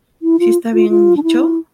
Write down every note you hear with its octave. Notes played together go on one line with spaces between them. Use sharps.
E4
F4
F4
F4
D4
E4